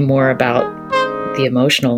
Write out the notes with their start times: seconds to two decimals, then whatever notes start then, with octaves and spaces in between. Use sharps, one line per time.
0.17 D#3 G3 A#3 D#4 F4
0.55 G#4
0.92 D3 G#3 C4 D#4 C5